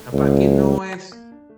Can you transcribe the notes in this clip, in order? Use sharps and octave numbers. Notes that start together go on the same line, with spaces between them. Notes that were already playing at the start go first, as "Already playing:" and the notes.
C#2